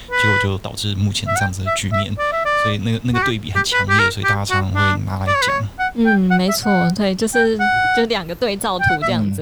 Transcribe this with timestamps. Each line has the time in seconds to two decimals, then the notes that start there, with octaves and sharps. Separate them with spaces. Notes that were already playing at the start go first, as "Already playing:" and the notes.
0.11 B4
1.28 E5
1.36 F#5
1.40 G5
1.67 E5
1.92 E5
2.19 D5
2.32 E5
2.45 D5
3.14 F#4
3.22 G4
3.56 G4
3.73 B4
3.90 G4
3.99 A#4
4.24 G4
4.50 F#4
4.76 D4
5.27 D5
5.35 C#5
5.42 B4
5.48 C#5
5.79 F#5
6.06 G5
6.31 F#5
6.49 E5
6.65 F#5
7.35 G5
7.60 F#5
8.81 G5
8.89 F#5
9.02 E5